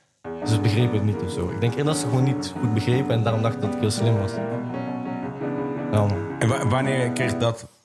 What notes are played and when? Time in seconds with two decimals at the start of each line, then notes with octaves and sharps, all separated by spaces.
0.24 E2
0.42 D3 F#3 B3 D4
0.60 E2
0.77 D3 F#3 B3 D4
0.96 C#3
1.13 E3 A#3
1.31 C#3
1.49 E3 A#3
1.67 E2
1.84 D3 F#3 C#4
2.02 E2
2.20 D3 F#3 C#4
2.38 F#2
2.55 D3 F#3 B3
2.74 F#2
2.91 D3 F#3 B3
3.09 C#3
3.26 G3 B3
3.45 C#3
3.62 G3 B3
3.80 A#2
3.97 G3 A#3 E4
4.16 A#2
4.33 G3 A#3 E4
4.51 B2
4.69 F#3 C#4
4.87 B2
5.05 F#3 C#4
5.23 C#2
5.40 C#3 E3 B3 D4
5.58 C#2
5.76 C#3 E3 B3 D4
5.94 C#2
6.11 C#3 E3
6.30 C#2
6.47 C#3 E3
6.65 B2
6.83 G3 B3 E4
7.01 B2
7.18 G3 B3 E4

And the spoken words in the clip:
Dus ze begrepen het niet of zo. Ik denk eerder dat ze gewoon niet goed begrepen en daarom dachten dat ik heel slim was. En wa- wanneer kreeg dat